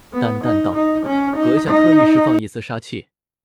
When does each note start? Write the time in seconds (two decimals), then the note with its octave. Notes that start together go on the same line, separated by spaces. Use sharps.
0.13 B3
0.44 D#4
0.75 D#4
1.06 C#4
1.36 D#4
1.67 D#4